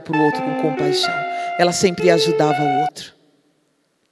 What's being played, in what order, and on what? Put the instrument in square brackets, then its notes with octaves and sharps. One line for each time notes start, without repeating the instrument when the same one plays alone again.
[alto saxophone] A5
C4
F#4
F5
A4
F#5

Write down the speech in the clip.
para o outro com compaixão. Ela sempre ajudava o outro.